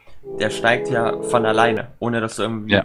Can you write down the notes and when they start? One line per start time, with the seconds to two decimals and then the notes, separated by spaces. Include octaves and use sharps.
0.24 C#3 E3 G#3 G4
0.70 G#4
1.16 A4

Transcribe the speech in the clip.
der steigt ja von alleine, ohne dass du irgendwie ja.